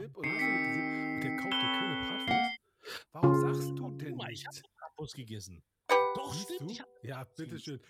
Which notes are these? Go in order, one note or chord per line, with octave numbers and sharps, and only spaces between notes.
D#3 G4 C7 C#7
C4 B6 C#7
A4 B4 C#5 G7
A#3 F#5 C7
C#3 F4
G4 B4 F#5